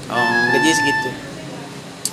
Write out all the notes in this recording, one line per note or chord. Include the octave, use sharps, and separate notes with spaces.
A5
G#5
A5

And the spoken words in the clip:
Oh. Gaji segitu.